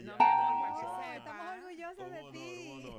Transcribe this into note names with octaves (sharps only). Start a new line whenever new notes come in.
F#5 G5 A5 A#5